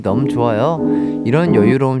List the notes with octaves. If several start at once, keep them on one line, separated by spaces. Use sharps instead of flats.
D#3 B3 D4 G#4
D#3 B3 D4 G#4
G2 F3 G#3